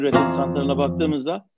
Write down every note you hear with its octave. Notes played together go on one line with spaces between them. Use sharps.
F2 E3 C4 F5 A#5